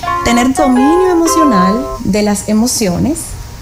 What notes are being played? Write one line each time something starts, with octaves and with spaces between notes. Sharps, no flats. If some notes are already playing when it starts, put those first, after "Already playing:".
C#4 F4
F#4
G#4 B4 C5 G#5
G4 C5 E5 C6